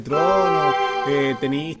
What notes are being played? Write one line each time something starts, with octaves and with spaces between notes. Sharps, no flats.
G4 B4 G5 C6 E6 G6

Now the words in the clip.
Tronos, eh, tenéis